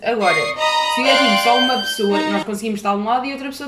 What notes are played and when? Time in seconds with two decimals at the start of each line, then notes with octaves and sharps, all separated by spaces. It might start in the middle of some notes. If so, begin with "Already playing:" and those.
0.21 D5 C#6 D#6 C7
0.56 D#5 A#5 B5 D#6
1.04 D5 F5 G5 C6 F#6 D7
1.51 G6
2.11 D#4 A#5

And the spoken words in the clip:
Agora, se tiver tipo só uma pessoa, nós conseguimos estar de um lado e outra pessoa